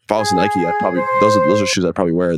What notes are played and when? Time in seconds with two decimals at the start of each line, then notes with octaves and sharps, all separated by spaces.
0.16 G#4
0.60 G#4
0.95 C5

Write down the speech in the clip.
If I was a Nike, I'd probably those are those are shoes I'd probably wear.